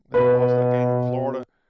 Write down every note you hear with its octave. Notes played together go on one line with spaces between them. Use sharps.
B2 B4